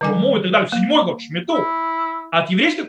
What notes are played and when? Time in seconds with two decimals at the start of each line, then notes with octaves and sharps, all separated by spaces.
0.01 D#3 G3 G#5
0.72 A#3
1.54 E4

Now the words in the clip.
труму и так далее, в седьмой год, шмету. А от еврейских